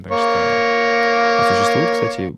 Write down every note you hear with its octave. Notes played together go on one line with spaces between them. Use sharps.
A#3 C#5